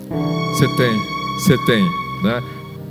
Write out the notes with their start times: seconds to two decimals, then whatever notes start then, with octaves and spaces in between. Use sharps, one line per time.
0.11 D3 E3 C#6